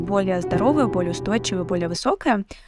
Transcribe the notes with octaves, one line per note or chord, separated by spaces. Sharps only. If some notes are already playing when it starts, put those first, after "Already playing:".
Already playing: E1 E2 C3 E3 F#4
F#4
E1 E2 C3 E3 G4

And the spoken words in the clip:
более здоровой, более устойчивой, более высокая,